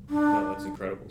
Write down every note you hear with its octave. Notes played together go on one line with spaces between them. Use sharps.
D4